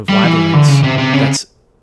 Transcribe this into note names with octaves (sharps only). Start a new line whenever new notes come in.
G3
E3
D3
C#3
C3
C3
C#3